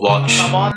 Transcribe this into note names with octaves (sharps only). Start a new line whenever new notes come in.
C#3
A#3
C#3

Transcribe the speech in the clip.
watch. I will come on